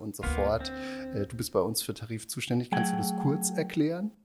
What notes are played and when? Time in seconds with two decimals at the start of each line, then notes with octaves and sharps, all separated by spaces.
0.23 D2 D3 A#3 B3 F4
0.60 C4
2.72 F#3 A3 G#4 F#5 G5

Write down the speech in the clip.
und so fort. Äh, du bist bei uns für Tarif zuständig. Kannst du das kurz erklären?